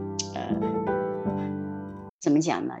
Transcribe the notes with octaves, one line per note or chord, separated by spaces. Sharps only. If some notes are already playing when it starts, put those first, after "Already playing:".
Already playing: G2 E3 G3 G4
A2 E3 G3
A4
A4
G4 B4
G2 D3 G3